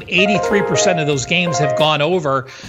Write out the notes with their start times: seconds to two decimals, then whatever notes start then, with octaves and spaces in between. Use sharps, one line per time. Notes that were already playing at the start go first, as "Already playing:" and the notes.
0.18 D#5
0.26 F5
0.35 C5
0.43 A#4
0.51 G#4
0.59 A#4
0.66 G#4
0.74 D#5
0.82 F5
1.47 C5
1.54 F5
1.63 D#5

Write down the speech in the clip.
83% of those games have gone over.